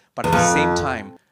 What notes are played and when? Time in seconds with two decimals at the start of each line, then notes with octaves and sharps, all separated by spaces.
0.24 E2
0.33 F2